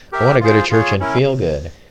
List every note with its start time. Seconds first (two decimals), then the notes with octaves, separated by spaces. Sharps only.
0.12 G4 A#4 E5
0.41 F4 G#4 C5
0.70 F4 G#4 C#5
1.00 C#4 E4 A#4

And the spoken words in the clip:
I want to go to church and feel good.